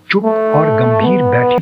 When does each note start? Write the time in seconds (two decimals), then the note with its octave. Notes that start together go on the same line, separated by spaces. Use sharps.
0.24 A3
1.03 B3